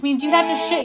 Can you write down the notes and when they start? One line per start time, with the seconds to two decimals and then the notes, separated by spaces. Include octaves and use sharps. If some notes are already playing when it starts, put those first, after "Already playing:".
0.24 A3 E4 A4 G#5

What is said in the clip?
means you'd have to shit